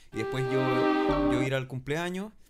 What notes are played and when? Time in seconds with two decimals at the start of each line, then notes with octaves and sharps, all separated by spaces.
0.16 G4
0.49 C4 D#4
1.09 G1 D4 C#6 E6